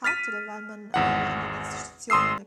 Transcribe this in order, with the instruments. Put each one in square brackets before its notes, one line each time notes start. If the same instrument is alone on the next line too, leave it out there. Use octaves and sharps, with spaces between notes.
[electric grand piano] F6 A6 B6 D#7
G#1 E2 F#5
G#1 C6 D#6 E6 C7